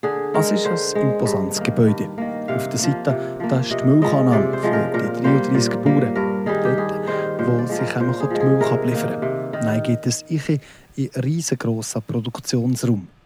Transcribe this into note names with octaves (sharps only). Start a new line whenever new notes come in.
D3 G#4
G#3 A#4
D3 C5
G#3
G2
D#3 A#3
G2
D#3 A#3
C3 F5
F3 A#3
C3
F3 A#3
C3 D#5
F3 G#3 D#5
C3 D5
C5
F3 G#3
A#4
A#2 A#4
G3 A#3 C5
A#2 D5
G3 A#3
G2 A#4
D#3 G3 G#4
G4
G2 G#4
D#3 G3 C5
A#2 C5
D5
F3 G#3
A#4
A#2 C5
G#4
F3 G#3
G#4
C3 A#4
D#3 A#3
C3
D#3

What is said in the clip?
Es ist ein imposantes Gebäude. Auf der Seite da ist die Milchannahme für die 33 Bauern. Dort, wo sich die Milch abliefern kann. Nein, geht es in einen riesengroßen Produktionsraum.